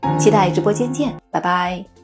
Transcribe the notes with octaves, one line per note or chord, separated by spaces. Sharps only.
D#2 D3 F3 G#5 A#5